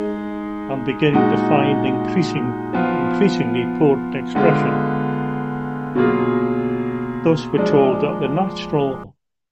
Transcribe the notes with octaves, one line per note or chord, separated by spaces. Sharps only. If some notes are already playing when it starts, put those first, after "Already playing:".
Already playing: G#3 D#4 G#4
A#2 G#3 D#4 F#4
F3 B3 F4
D3 G#3 B3 F4 G#4
B2 F#3 A#3 F4 G#4
F3 G#3 D4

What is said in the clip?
and beginning to find increasing, increasingly potent expression. Thus we're told that the natural